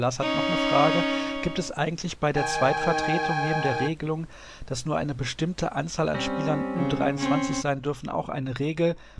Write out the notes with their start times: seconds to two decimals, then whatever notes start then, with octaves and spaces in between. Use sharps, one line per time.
0.21 C#4 D#4 C#5
2.36 D#3 G5 G#5
6.14 G3 C4 C#4
6.76 C#3
7.18 C4 C#4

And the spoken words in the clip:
Lars hat noch eine Frage. Gibt es eigentlich bei der Zweitvertretung neben der Regelung, dass nur eine bestimmte Anzahl an Spielern Ü23 sein dürfen, auch eine Regel,